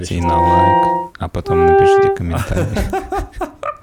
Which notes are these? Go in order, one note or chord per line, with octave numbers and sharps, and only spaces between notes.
E3 F3 G5 A#5
G4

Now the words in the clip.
и товарищество». на лайк, а потом напишите комментарий.